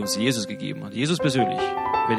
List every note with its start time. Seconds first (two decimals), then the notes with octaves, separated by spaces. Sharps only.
0.02 C4 C5
1.19 C4 C5
1.39 F#4 F#5
1.58 G4 G5
1.77 A5
1.85 B5
1.93 A4 A5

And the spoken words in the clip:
uns Jesus gegeben hat, Jesus persönlich, wenn